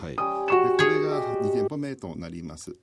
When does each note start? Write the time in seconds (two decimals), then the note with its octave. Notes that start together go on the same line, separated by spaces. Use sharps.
0.18 G3 C#4 G5 D#6
0.48 F#4 C#6 E7
0.79 G#4 C#5
1.10 G4 D#5